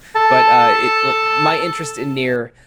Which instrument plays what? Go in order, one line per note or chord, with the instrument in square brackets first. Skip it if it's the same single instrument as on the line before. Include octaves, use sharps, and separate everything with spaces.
[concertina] A4 A5